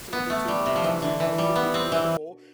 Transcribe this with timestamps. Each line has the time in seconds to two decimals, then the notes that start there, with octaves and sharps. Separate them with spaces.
0.13 B3
0.30 A3
0.48 G3
0.66 C3
0.76 F3
0.84 E3
1.02 D3
1.20 E3
1.38 G3
1.56 B3
1.74 C4
1.92 E3